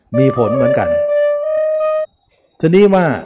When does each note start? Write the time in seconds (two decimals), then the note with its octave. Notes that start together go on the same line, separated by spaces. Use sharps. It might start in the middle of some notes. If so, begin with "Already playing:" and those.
0.14 D5
0.36 D#5
0.45 D5
0.54 C#5
0.64 D5
1.08 D5
1.43 D#5
1.80 D#5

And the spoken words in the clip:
มีผลเหมือนกันทีนี้ว่า